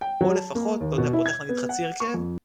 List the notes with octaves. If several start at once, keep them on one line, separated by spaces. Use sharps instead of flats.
G5
F#3
A5
A#3
D#2
B2
E4
G#6
B3
F#5
C#6
F2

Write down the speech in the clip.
או לפחות, אתה יודע, פותח נגיד חצי הרכב,